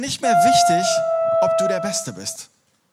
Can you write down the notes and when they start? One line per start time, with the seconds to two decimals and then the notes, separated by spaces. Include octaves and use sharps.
0.25 F5
0.85 E5